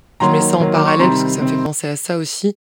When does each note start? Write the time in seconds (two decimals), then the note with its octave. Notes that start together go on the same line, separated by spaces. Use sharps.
0.20 D#3 F#3 A#3 A#5 C6
0.60 D#3 F#3 A#3
0.75 D6
0.87 C#6
0.99 C3 D#3 G3 C4 A#5 C6
1.39 C3 D#3 G3 C4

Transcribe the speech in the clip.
Je mets ça en parallèle parce que ça me fait penser à ça aussi.